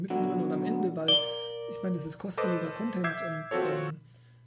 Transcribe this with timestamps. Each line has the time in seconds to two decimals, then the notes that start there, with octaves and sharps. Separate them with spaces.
0.10 B2 D3 F#3
1.08 A#4 D5 G7
2.38 A4 B4 C5 D#5 D6
3.04 E5 D6 E6 G6 G#6 C7
3.51 F3 C4 F#4 A4 C#5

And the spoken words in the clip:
mittendrin und am Ende, weil ich meine, das ist kostenloser Content und ähm,